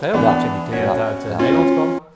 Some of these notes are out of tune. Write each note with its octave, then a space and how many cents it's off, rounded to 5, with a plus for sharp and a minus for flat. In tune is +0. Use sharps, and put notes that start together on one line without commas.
E3 +10 B3 +30 D4 +0
C#4 +0 F#4 +0 C#5 +0
C#4 -30 F4 +0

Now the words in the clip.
Hè? Omdat je die cliënten Ja, uit ja, Nederland ja. kwam,